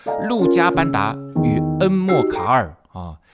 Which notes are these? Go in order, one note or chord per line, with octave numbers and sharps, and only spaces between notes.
A4 D5 D#5 F5 G#5 A#5
C#4 F4 A#4
C#3 E6
E2 D#3
D#4 F#4 G4 E6 C7
A4 G5 A#5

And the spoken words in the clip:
《路加班达与恩莫卡尔啊，